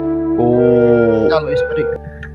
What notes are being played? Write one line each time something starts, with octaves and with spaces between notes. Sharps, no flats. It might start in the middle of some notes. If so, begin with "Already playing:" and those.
Already playing: E4
A#4
C5
B4
A#4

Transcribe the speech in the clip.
O, Dá luz, peraí.